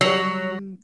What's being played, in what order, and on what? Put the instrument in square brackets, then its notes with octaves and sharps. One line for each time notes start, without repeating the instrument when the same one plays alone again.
[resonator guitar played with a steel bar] F#3